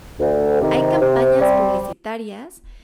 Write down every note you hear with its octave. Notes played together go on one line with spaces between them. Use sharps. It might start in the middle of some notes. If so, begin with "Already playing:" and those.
D2
C3 D#3
C3
G3 C4